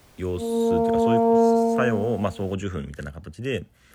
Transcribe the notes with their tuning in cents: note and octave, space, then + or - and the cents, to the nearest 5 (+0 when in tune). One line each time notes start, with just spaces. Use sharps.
A#3 -25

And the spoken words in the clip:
様子というかそういう作用を、まあ、相互受粉みたいな形で